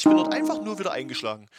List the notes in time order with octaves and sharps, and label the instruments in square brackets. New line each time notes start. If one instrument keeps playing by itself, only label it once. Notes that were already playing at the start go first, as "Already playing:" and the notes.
[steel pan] D#4